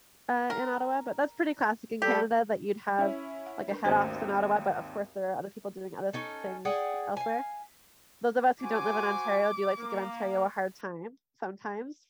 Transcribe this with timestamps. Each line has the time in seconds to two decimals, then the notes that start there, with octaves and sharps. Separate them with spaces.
0.50 A#4
2.02 G3 G4 A4
2.99 C#4 E4
3.46 F#5
3.68 D4 A#4 B4
3.84 G#1 D#2 C#4 F#4 C5
6.13 C#4 D#4 A4
6.65 G#4 D5 F#5 G5
7.17 F5 G#5
8.64 F#4 C5 G#5 D6
9.78 A#3